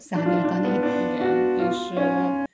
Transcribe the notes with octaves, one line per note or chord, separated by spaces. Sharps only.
D4
F4
D4
B3
D4
F#4
F4
C#4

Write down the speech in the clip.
számítani. Igen, igen. és ö,